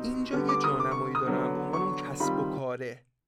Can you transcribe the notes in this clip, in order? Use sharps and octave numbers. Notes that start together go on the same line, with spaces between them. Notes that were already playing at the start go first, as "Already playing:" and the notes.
Already playing: B2 G3 C4 D#4
D3 G3 B3
D6
D#6
D6
C#6
D#6
D3 F#3 B3
C#6
D#3 G3 C4 F4 B5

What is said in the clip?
اینجا یه جانمایی دارم به عنوان اون کسب و کاره.